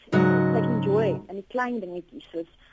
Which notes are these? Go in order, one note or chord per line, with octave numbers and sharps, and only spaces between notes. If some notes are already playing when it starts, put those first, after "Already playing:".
G#2 C#3 F#3 F#4 D#5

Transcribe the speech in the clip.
uh, taking joy in die klein dingetjies soos